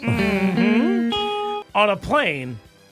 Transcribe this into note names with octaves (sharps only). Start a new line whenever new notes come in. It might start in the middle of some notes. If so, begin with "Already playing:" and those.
G3
A#3
G#4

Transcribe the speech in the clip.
hmm on a plane